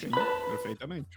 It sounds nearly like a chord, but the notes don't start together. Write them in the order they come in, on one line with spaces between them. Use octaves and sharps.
B5 B4 A5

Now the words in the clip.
Sim, sim, perfeitamente.